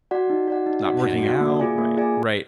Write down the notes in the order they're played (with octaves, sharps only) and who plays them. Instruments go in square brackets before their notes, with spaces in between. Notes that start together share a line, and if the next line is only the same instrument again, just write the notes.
[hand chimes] F#4 D5 F#5
D#4
F#4 D5 F#5
D#4
F#4 D5 F#5
D#4
F#4 D5 F#5
A#3
F4 G#4 D5 G#5
A#3
F4 G#4 D5 G#5